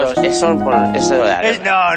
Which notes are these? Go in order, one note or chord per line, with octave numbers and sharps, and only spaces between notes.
F3 D#5 F#5
G#2
F#5
G#2 F5 G#5
F3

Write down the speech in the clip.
quintos, es- son por eso de la Es- guerra.